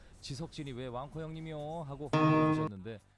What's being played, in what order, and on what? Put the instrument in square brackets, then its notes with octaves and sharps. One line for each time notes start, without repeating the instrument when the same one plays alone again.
[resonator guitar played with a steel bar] D#3